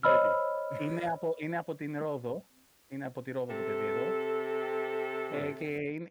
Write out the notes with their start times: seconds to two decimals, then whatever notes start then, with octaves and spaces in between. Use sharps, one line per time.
0.03 C5 C#5 D#5 B5 E6 F6
3.49 C3 A4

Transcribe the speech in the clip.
Κυριακή. είναι, από, είναι από την Ρόδο, είναι από τη Ρόδο το παιδί εδώ. Ε, Ωραία. και είναι,